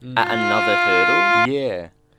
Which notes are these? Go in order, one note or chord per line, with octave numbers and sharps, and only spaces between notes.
F4